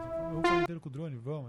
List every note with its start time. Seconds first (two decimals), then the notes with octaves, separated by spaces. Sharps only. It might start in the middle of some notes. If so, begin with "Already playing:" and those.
Already playing: E4
0.44 F4